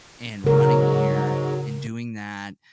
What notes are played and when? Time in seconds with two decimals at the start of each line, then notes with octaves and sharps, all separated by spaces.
0.44 G#2 C#3 F#3 A#4